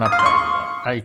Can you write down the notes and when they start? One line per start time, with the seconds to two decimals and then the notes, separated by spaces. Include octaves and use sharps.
0.05 D#6
0.12 F5
0.19 C6
0.26 C#6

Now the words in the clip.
appello ai